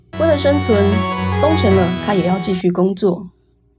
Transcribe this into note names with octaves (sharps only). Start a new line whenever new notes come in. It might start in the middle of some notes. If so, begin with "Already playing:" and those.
F#2 E4
F#4
F#2
F#4
F#2
E4
F#3 C#5
B4
F#2
G#4
F#2
F#4
B2 E4
E2
F#4
E2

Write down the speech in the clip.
为了生存，封城了，她也要继续工作。